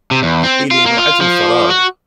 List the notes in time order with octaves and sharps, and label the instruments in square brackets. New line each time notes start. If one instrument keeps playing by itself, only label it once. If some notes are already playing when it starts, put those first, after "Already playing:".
[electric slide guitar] C3
E2
C4
F4
A#3
F4
F3
F#4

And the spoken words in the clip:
اي لأنه عندهم فراغ